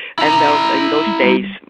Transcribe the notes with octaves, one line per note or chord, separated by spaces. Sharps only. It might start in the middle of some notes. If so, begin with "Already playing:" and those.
E4 A#5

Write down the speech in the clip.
and the, in those Mhm. days